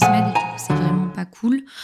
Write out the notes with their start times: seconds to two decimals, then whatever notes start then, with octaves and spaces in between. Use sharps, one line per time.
0.02 A#2 F3 A3 F#5 G#5
0.35 G#5 A#5
0.70 D#2 D3 F#3